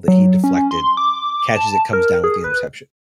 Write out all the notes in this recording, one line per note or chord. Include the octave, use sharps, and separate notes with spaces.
F#3
C#4
C6
D6
A5
A#4
G#4
B4